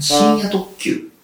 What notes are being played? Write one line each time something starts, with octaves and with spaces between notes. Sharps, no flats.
D3